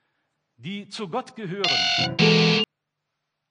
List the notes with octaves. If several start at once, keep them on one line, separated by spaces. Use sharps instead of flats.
F5 F#5
F#2 C3 E3
B2 E3 G#3 A#3 F#4 A4